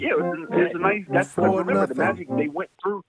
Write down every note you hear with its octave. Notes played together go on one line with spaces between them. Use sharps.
F3 C4 F4 C5
E3 G3 A#3 E4 A#4
F2 E3 A#3 E4 G4
C#3 G3 C4 G4
G#2 G3 A#3
G2 E3 G3
A#2 G#3 E4 G#4 C#5
A#2 G3 C4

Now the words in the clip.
Yeah, it was, it was a nice. That's because remember the. Magic. They went through.